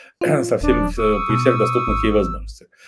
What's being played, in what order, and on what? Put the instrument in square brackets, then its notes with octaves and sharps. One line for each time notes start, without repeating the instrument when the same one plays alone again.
[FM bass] F4
[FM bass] D#1 [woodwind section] F3 D4
[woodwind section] C#6 D#6 E6
[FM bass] B2
G#1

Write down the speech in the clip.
со всем, при всех доступных ей возможностях.